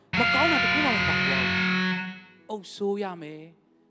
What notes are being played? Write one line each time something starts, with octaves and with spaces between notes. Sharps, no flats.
F#3 F5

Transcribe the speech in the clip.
မကောင်းတာတခုမှမပါသွားဘူးအုပ်ဆိုးရမယ်